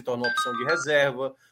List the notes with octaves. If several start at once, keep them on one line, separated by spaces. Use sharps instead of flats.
G6
D#6
D6
F6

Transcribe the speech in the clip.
torna uma opção de reserva.